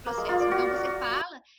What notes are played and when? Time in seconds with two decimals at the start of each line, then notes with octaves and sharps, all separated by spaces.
0.06 A#3
0.18 G#3
0.29 F4
0.40 D5
0.51 F#4